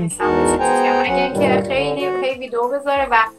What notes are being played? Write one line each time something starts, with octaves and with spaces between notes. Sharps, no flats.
E2 G#3 D#4 F#4 A#4 A5
B3 G#4 C5 G5 G#5 A#5
F#3 C#4 F#5
G2 A#2 D#3 G3
D3
F#4